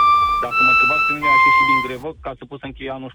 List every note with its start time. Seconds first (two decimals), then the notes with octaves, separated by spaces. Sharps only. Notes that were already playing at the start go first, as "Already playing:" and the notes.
Already playing: D6
0.54 E6
1.24 C6